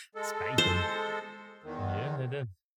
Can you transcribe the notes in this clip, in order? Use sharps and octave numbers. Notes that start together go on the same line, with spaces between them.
G#3 A4
C5
E2 D#3